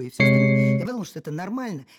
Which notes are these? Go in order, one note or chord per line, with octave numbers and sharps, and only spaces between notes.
C3 G#3 C#5 C7 C#7